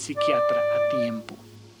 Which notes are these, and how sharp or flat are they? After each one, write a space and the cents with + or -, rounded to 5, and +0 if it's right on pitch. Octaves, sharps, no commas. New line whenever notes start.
D5 +10